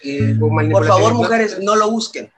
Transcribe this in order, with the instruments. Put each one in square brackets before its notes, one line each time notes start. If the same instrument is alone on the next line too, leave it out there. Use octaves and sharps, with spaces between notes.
[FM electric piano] A2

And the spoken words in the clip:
Eh, o Por favor, mujeres, no lo busquen.